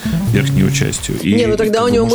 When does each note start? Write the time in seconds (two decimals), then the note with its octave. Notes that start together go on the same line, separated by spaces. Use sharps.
0.05 A3
0.13 E3
0.20 G3
0.27 A#2
0.34 C#3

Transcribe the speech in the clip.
верхней его частью. И, не, ну тогда у него может...